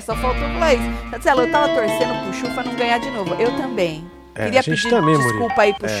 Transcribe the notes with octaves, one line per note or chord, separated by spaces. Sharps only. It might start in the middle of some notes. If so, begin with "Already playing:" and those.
G#1 A#3 D5
E4
C#6
B5
A4
A5
C4
F5
A#4
C#5
B5
F3
C#4
G#6
B5
C#6
A#6
G5
G7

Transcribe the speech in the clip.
Só faltou falar isso. Tatiana, eu tava torcendo pro Chufa não ganhar de novo. Eu também. É, Queria pedir também, desculpa Murilo. aí pro É.